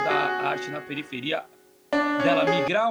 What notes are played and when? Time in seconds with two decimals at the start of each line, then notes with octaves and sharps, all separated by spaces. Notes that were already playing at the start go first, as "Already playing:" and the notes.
Already playing: G#4
0.10 F#4
1.93 D4
2.20 C#4
2.47 G#4